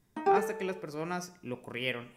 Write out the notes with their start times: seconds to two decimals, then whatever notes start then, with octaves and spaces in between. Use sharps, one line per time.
0.16 D#4
0.26 G4
0.36 A4